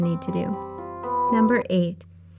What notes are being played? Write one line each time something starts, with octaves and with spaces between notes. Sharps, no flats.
C4 D6
G3
G3
F4
B3 B5
G3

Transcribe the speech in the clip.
need to do. Number 8.